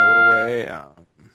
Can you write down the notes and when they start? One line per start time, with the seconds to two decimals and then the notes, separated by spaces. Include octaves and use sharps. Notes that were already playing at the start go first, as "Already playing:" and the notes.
Already playing: F5